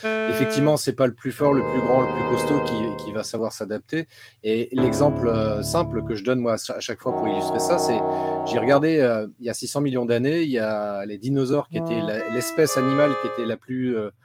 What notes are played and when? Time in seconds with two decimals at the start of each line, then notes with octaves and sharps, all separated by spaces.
0.04 A3
1.39 D#2 B2 G#3 B3 A#4 C5
4.78 D2 A2 C4 D4 E4 G#4
7.02 F#2 D#3 F#3
11.71 E3
12.17 E4 E5
12.66 G#4 C5 D5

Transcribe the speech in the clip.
effectivement, c'est pas le plus fort, le plus grand, le plus costaud qui, qui va savoir s'adapter. Et l'exemple euh, simple que je donne, moi, à chaque fois pour illustrer ça, c'est, j'ai regardé, euh, il y a 600 millions d'années, il y a les dinosaures qui étaient l'espèce animale qui était la plus